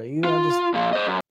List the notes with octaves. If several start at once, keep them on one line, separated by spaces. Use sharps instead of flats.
F4
A#2 F3
C5 D#5
F#2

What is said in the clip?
Are you? I just.